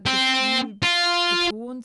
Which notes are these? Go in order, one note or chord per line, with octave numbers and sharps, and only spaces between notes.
C4
F4